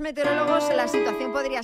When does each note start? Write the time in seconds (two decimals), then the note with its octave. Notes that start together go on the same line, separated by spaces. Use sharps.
0.24 B2 B3 D4 F4
0.47 D4
0.71 E4
0.93 E4 G#4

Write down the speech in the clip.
meteorólogos la situación podría